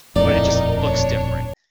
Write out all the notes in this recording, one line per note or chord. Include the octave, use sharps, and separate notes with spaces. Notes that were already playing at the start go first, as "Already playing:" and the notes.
D#1 F2 A2 D#4 A#4 D5
D4 C#5